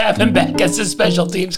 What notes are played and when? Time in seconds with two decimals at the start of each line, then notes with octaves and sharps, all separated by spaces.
0.17 G#2 B3
0.34 E3 C4 D4
0.54 D4 G#4 B5
1.01 F3 A#4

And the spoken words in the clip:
have him back as a special teams